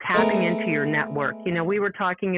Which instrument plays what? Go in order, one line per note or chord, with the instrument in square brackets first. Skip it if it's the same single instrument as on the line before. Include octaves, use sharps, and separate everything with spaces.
[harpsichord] G#3 A3 B3 A#4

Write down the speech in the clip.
tapping into your network. You know, we were talking